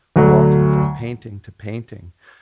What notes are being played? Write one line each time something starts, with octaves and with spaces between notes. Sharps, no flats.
D2 D3 F#3